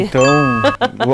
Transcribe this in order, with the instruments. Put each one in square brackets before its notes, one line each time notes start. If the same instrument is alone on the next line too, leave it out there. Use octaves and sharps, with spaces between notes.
[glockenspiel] C#6
E7
G#6
D#6